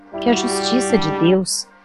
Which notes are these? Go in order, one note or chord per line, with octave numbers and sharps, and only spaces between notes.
G3 E4
F#4
G4
G4
D4
G#3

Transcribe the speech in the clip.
que a justiça de Deus,